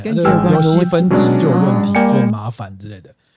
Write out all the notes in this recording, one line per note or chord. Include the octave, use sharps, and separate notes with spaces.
A1 G#3 G5 G#5 E6 F6
G5
B2 F#3 G#3 C#4 D4 D5
A#3 D5 G5 G#5 C#7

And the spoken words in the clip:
跟这个游戏分级就有问题，哦、就很麻烦之类的。